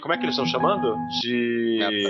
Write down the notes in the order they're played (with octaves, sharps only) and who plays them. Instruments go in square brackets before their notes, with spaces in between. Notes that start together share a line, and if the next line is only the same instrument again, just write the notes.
[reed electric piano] B3 G#5
E3
G#5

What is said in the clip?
Como é que eles estão chamando? De.